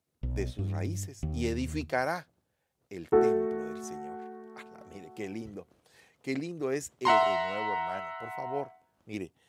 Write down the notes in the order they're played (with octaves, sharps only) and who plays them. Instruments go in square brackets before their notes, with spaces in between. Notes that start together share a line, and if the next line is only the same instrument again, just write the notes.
[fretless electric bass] B1
G2
D#2
[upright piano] A3 F#4 A4
[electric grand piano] E5 F#5 A#5 C6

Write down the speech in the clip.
de sus raíces y edificará el templo del Señor. mire, qué lindo. Qué lindo es el renuevo, hermano. Por favor, mire,